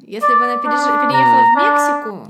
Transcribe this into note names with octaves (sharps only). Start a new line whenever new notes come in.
D5
D4
A#5
D4